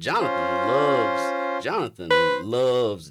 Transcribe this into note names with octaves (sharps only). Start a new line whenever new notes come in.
C#4 F4 C5
B4 C5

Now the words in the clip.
Jonathan loves Jonathan loves